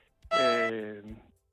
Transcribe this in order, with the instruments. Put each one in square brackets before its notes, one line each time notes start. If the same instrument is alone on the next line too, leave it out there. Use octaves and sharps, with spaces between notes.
[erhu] E5